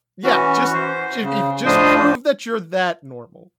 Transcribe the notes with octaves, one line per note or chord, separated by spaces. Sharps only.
E3 C#4 F#4
C5
C#3
A2 F3 D4 C5 D#5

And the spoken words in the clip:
Yeah, just if, if just prove that you're that normal.